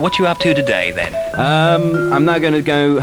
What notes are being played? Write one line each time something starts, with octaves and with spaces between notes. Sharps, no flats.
B5
C#5
E5
D#3
D5
F4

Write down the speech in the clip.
What you up to today, then? Um, I'm now going to go